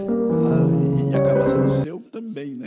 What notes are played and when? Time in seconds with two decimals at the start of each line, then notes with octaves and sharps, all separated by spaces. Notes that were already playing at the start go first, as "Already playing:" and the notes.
Already playing: G3
0.08 A#3
0.30 E3
0.50 C#3
0.72 C#3
0.93 C#3
1.14 G3 C#5
1.25 C5
1.35 G3 B4
1.46 C4 C5
1.56 C#3